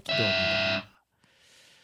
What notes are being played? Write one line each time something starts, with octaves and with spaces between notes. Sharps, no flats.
G2 E5